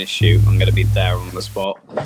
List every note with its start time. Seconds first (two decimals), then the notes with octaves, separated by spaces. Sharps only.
0.21 B1 G#2